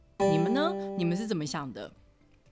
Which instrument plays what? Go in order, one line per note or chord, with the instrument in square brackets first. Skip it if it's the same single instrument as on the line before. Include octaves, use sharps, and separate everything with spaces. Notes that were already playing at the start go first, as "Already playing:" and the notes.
[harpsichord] G3 D5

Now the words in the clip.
你们呢？你们是怎么想的？